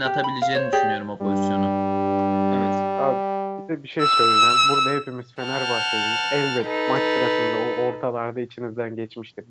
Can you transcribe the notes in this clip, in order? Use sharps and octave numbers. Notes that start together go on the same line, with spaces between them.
G4
B5
F5
C5 C#5
G4 G#4 C#5 D5
G2 G3
E6
F#5 A5 F6 G6
D#4 A4 B4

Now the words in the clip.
atabileceğini düşünüyorum o pozisyonu. Evet. Abi bir de bir şey söyleyeceğim. Burada hepimiz Fenerbahçeliyiz. Elbet maç sırasında o ortalarda içinizden geçmiştir.